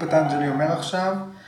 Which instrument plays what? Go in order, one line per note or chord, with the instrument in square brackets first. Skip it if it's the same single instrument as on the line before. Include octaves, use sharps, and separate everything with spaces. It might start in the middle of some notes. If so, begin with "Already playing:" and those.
Already playing: [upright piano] F#2
G1 F#5
F5
G1 F#5
C3 F#5
F2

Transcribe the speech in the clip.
פטנג'לי אומר עכשיו,